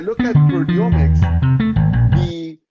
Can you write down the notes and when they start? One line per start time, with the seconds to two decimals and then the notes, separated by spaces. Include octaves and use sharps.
0.19 B3
0.35 D3
0.49 C#4
0.69 F3
0.92 D#2
1.22 E2
1.42 C3
1.60 A3
1.76 G#1
1.93 A#1
2.12 F#1